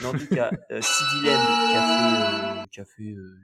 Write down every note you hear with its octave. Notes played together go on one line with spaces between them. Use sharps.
E6 F#6
A#3 A#4 G#5 E6 F#6
E4
A3